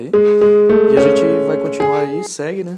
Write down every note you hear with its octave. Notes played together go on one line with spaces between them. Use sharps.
G#3
G#3
A3
C#4
G#4